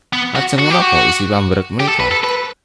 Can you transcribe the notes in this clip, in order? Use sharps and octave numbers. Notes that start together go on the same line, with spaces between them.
B3
F#4
F#4
G4
F#4
G4
A4
B4
A4
B4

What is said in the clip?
Lajeng menapa isi pambrek menika?